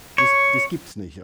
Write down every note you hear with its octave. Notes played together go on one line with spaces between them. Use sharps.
C#5